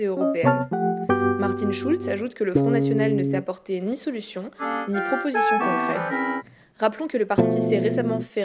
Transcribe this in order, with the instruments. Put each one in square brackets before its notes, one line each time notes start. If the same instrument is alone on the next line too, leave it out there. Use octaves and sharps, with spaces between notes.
[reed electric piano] C#4 D#5
C3 B3 C#5 A5 F6
F3 A3 G4 F#5
G2 B3 F#4 G4 D6 G6
[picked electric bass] C#3
[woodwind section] G3 A#3 C#4 D4 G#4 A4
F4 G4 D5 F5 G5
A4 G#5
E3 B3 C4 G4 A5 C#6
D3 E3 F3 G3 B3 C4
E2 C4 C#4 A#4 B5
[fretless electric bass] B2 F3 A3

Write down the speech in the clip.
et européenne. Martin Schulz ajoute que le Front National ne s'est apporté ni solution, ni proposition concrète. Rappelons que le parti s'est récemment fait